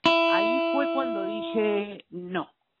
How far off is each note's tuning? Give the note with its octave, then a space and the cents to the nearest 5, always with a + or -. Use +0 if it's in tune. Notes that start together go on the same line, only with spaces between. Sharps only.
E4 +20